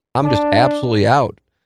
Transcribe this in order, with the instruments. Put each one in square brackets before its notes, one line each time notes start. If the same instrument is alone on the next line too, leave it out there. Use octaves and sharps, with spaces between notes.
[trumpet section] D4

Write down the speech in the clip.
I'm just absolutely out.